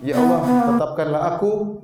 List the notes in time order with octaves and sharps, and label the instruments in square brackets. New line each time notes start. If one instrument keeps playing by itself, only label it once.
[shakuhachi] B3
B3
A#3